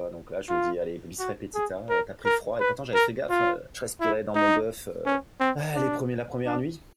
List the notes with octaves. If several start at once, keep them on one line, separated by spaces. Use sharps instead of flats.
F4
F#4
G#4
A#4
A#4
B4
A#4
F4
E4
D#4
C#4
C4
D4
D4